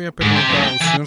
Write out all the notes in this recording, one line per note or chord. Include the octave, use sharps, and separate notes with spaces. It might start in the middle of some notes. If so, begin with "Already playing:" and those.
G#2
G4 C5
F#2 A2
G5
E3